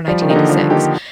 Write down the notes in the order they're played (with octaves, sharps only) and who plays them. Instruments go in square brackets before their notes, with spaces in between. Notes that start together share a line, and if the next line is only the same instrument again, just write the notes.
[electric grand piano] F3 [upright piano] G3
[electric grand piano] D#3
[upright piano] A#3 D#4 G4
[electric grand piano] D3
[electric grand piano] F3 [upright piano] G3
[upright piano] A#3 D#4 G4